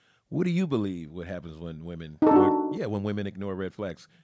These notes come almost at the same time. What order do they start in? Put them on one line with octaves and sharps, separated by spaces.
D#4 A4 D4 F#4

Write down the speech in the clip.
what do you believe what happens when women or yeah, when women ignore red flags?